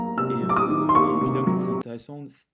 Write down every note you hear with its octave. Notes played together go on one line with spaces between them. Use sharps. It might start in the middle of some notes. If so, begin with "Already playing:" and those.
Already playing: F#3 A#3 A#5
C3 E6
F#3
D6
D#6
D#3
C6
A#3 C#6
C3
F#3